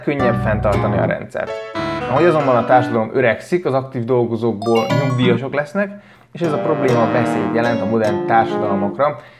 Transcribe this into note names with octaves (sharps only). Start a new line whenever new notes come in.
B1 G2 F#4 D5
F#2 A#2 G#3
E2
A4 C#5 E5
D2 G#2 E4
B3
B2 D#5 D7
B3 C#4 E6
D4 B4
F5 D6
C#5 G5 C#7 F7
D#3 C#4 D5 D#5 B5 D7
C#6
F3 G3 C#4
E2 A#2 G3
D#3 A#3 D#4
F2 C#4 C#5
D3 F3
G#3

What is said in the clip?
könnyebb fenntartani a rendszert. Ahogy azonban a társadalom öregszik, az aktív dolgozókból nyugdíjasok lesznek, és ez a probléma veszélyt jelent a modern társadalmakra,